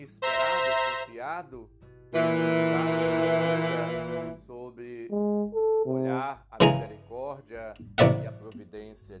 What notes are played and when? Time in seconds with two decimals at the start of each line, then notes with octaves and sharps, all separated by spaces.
0.22 C5 E5 A#5
2.15 A#2 E3
5.11 G#3
5.54 A4
5.86 C3
6.60 C#3 E3 G#3 G#4 G#5 A#5
7.98 A1 C3 D5 E5 F#5